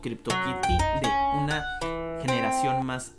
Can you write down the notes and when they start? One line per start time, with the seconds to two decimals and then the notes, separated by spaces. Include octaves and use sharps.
0.30 F#3
0.63 G5
0.79 D#4
1.04 C#4
1.51 F#5
1.81 E3
2.28 C4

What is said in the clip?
CryptoKitty de una generación más